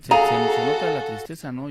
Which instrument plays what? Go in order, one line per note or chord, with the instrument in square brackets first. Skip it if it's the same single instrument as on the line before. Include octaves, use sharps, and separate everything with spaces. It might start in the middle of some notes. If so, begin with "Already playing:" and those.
[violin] F#4 A4 [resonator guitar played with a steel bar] G#4 [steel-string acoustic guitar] F5 [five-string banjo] A#5